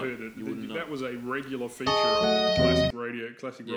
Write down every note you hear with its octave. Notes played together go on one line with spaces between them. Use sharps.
G#4 D#5 A5 C#6
F#3 A3 F#5
E2 C3 F#3